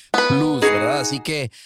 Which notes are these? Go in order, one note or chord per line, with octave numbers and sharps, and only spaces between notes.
B3 B4
D#4 F#4 G#4